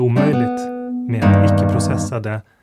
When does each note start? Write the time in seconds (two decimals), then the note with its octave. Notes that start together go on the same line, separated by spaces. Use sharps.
0.16 G3 A3 C4 D4
0.33 B3
1.22 E2 G2 D#3 A#3